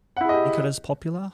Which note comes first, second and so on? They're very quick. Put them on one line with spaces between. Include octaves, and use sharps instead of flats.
F#5 E4 G#4 D#5 G4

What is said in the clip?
Nikora's popular.